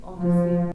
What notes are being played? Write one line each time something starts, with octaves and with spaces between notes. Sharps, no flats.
F3